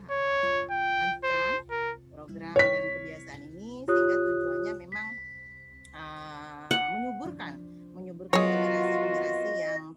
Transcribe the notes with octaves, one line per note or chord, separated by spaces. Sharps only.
C#5
G5
C5
A#4
C#5 B6
F4 G4 C#5 D#6 F#6
B6
F#5
F#3 B3 F4 F#4 G#4 A#4 C#5 D#5